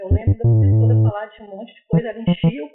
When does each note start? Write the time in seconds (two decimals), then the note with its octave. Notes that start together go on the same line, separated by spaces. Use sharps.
0.11 F2
0.27 G2
0.44 A#2
0.53 A2
0.63 G2
0.72 A2
1.93 E3
2.27 F3
2.44 E3